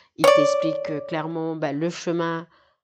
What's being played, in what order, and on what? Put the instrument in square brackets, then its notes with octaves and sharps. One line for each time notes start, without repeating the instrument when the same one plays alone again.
[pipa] C#5 D5